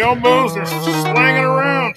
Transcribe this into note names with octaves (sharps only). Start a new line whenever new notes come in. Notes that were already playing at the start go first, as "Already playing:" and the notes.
E3 D#4
D#3 E4
E3
E4
D#3 D#4
F#4
D#4
E3